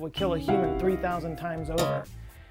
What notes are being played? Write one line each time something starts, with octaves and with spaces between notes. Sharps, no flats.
D#3 C#4 F#7
C3 E4 F#4 G4 F5 F#5
D#5
C#3 G#3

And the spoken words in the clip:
would kill a human 3,000 times over.